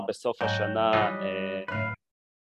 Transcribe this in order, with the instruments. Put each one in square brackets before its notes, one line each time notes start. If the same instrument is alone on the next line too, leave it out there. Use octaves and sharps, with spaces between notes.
[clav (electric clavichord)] G#2 [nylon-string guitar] F#3 A5 [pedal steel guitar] F#4 G5
[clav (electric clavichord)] E3 D#4 F4 [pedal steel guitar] G3 F#4 D#5
[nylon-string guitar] F#2 A2 [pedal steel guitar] B4 F5